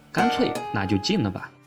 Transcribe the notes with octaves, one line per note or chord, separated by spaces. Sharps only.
D4 A#4 D#5 F#5
G#4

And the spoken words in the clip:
干脆那就禁了吧。